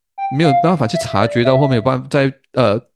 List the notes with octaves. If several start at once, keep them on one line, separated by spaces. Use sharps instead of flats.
G5
F5
E5
D5
E5